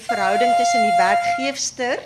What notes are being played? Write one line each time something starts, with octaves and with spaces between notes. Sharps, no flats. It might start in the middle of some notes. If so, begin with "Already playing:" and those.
F5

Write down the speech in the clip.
verhouding tussen die werkgeefster,